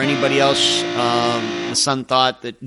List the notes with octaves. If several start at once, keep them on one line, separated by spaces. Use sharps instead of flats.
D4 F4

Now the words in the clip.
anybody else. Uh, the son thought that